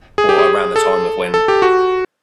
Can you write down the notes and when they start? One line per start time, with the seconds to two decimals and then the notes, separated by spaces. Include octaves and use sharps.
0.18 G#4
0.29 G4
0.38 G#4
0.76 A4
1.34 A4
1.48 G4
1.62 F#4